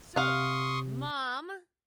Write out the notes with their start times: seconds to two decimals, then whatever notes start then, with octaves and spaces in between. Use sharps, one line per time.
0.16 C3 F5 F#5 C6 C#6 D#6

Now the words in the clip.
So, Mom,